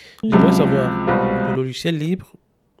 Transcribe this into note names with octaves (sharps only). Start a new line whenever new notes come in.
A3
C#2 C3 F3 F#3 G#3
C2 B2 G3 C4 F4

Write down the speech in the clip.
j'aimerais savoir, le logiciel libre,